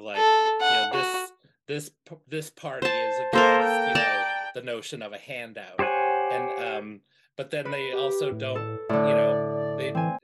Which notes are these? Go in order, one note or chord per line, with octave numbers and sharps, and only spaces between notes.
A4
F#5
F#4
C5 A5
A#3 A4 A#4 C5
G5
D5 A5 A#5
G4 C5 C#5 F#5 G#5
B4
G4
A2
A4
A2 D3 D5
E3 C4 G#5